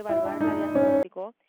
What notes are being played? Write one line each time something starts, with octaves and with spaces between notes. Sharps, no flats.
E4
D4
D#4
C#4